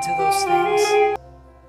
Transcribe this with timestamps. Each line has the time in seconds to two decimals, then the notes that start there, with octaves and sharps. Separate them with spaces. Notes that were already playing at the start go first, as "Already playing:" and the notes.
Already playing: G5
0.19 G4
0.46 F4
0.65 G#4
0.84 G#4
0.91 G5